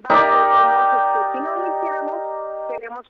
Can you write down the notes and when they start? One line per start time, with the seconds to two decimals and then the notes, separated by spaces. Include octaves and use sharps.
0.10 D#4 G4 A#4 D5